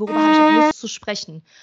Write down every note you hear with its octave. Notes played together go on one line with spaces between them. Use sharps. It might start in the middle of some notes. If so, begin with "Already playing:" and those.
D#4